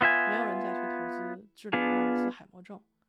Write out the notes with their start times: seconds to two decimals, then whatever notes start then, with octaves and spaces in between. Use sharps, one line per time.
0.01 B3 F4 E5 G#5
1.73 B3 D4 F4 G#4